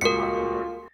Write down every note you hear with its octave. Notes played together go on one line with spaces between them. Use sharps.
D#1 C#2 F4 F#4 A#4 B6 C#7